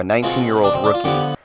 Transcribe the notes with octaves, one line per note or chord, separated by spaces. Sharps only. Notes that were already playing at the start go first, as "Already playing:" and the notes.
B2 G#3 C4 F4
D4
C4
D4
F4
D3 F3 B3 G4